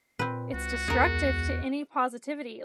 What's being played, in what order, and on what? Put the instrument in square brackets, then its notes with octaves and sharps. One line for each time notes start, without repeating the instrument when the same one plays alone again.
[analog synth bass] A#2 [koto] C4 B4
[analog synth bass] C#2 [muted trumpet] F#4
[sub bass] E2 [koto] G#4 A#4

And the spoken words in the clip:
it's destructive to any positivity.